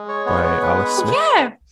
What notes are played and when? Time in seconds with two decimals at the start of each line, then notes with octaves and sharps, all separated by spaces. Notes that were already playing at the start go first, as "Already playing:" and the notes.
Already playing: G#3
0.09 C#5
0.26 B3 C#5
0.44 C#5
0.62 G#3 B4
0.99 G#3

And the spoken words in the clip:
by Alice Oh Smith. yeah,